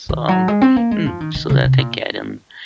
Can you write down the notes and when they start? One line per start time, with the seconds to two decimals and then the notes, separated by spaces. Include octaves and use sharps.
0.09 D#3
0.28 F#3
0.48 G#3
0.61 C4
0.76 A#3
0.91 G#3
1.06 F3
1.20 D#3
1.35 D#3
1.49 C#3
1.64 C3
1.78 A#2